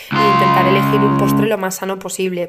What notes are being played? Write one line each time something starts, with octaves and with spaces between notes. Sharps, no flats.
C#2 F4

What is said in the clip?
e intentar elegir un postre lo más sano posible.